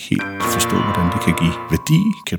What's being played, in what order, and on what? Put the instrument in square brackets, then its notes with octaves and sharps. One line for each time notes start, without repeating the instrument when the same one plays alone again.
[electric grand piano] G2 G6 D7
[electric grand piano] F2 A#2 [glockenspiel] C#6
[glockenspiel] B5 C6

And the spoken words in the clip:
helt forstå, hvordan det kan give værdi. Kan